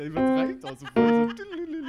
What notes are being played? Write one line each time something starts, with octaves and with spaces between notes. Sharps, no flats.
C4
A#3